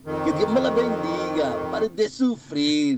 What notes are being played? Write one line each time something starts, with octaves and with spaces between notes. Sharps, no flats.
F2 D#3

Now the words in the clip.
Que Dios me la bendiga. Paren de sufrir.